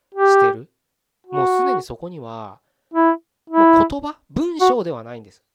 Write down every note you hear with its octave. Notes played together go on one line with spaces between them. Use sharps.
G4
F#4
E4
E4
F#4